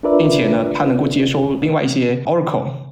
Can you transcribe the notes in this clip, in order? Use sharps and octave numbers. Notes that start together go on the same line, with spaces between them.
D4 F4 A#4 B4 D5 E5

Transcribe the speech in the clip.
并且呢，它能够接收另外一些 Oracle，